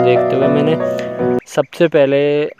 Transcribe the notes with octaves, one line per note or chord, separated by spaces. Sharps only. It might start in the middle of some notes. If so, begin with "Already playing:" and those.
Already playing: B2 F#3 B3 D#5 F5
D5 E5
B2 F#3 B3 D5 E5
C#5 D#5
B2 F#3 B3